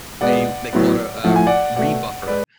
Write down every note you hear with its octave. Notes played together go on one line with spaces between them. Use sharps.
B2 G#3 B3 D5 F#5
A2 F#3 B3
A2 F3 A3 F#5
G#5
D5 F#5
B2 A3 D5 F#5
G#3 B4 D5